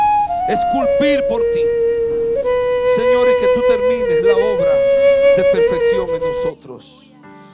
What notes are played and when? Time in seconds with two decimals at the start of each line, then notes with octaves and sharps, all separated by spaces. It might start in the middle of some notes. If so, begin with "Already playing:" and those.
Already playing: G#5
0.28 F5
0.40 F#5
0.53 F5
0.82 C#5
1.35 A#4
2.35 C#5
2.43 B4
4.05 A#4
4.23 A#4
4.36 A#4
4.41 B4
4.59 C#5
5.56 A#4
5.67 B4
5.80 A#4
5.93 B4
6.07 B4
6.20 B4